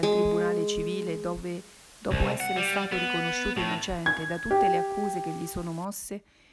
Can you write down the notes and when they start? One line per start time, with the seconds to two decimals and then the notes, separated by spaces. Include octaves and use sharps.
0.03 G#3
2.11 C2
2.40 F#5
2.57 G3
2.92 B3
3.57 A2
4.06 G#6
4.51 G4